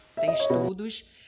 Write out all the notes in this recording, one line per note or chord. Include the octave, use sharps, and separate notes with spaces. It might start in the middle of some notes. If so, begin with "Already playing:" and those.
E5
D#5
C#5
B2 B4